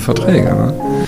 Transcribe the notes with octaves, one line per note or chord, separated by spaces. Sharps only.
A#1 A#2 F3 A#3 A#4
C#5
C5
D#5
F5
C#3 G#3 G#5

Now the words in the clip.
Verträge. Ne?